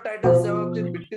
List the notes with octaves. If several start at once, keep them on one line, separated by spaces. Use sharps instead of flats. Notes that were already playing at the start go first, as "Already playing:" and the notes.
B2 F3